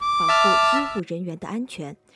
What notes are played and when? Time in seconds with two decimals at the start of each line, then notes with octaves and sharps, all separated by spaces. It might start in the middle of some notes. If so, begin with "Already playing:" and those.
0.01 D6
0.29 E5 A5 F6